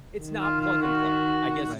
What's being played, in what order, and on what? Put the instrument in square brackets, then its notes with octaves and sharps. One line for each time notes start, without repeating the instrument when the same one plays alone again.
[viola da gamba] D#3
[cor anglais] F4
F4
F#4